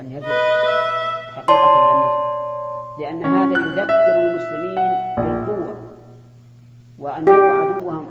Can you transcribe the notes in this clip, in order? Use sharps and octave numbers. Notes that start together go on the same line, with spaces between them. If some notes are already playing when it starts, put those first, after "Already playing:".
B4 D#5
E5
C#5 D5 A5 C6
C#4
F#6
E5
F#5
A#1
G4